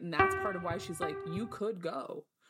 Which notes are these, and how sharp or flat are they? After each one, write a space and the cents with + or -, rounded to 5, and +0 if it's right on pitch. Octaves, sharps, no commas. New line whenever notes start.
G4 -35
G4 +5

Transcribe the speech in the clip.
And that's part of why she's like you could go